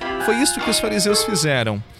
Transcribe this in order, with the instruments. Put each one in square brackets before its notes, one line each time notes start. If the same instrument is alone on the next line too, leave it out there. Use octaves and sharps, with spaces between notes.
[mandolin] C4 E4 G4 [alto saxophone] F4 [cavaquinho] B5
[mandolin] G#5 F#6 G6
[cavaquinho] D#4 F#4 F5
[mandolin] G#4 C#6 [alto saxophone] A4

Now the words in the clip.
Foi isto que os fariseus fizeram.